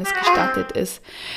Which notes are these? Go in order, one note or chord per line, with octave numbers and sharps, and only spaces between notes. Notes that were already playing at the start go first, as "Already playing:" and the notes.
G4
F#4
G#4
C4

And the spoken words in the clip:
es gestattet ist.